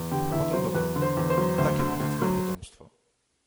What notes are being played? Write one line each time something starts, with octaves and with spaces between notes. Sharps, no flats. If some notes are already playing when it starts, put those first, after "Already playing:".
Already playing: E2
D3 G4 G5
E2 E4 E5
F#3 C5
E2 B4
D3
C5
E2
C5
F#3
D2 C5
D3
D2
F#3